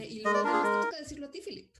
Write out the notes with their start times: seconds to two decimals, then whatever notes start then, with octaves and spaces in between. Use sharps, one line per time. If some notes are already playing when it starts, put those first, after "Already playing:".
0.25 G#3 D#5
0.34 D5
0.44 D4 A#4
0.47 F4
0.53 G#4
0.63 G#3 A#4